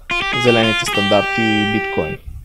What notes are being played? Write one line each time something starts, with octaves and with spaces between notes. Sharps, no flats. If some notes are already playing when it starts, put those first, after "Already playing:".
F4
G4
G#4
G4
F4
G#4
G4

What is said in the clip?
зелените стандарти и биткоин.